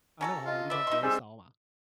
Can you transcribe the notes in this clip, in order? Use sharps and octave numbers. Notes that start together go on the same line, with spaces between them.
C#4 F#4 A4 A#5
F4 D#5
B4 D5 E5
D#4 D#5 C6
G3 C4 G#4 C5 E6